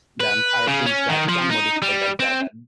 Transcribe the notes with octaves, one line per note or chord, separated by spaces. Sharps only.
B4
C#3
C#4
D#3
F3
D#4
G3
C4